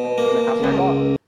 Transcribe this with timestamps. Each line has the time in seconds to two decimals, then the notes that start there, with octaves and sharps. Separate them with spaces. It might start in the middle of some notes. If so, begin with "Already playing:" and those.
Already playing: B2
0.18 A#3
0.64 C#2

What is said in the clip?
นะครับนะก็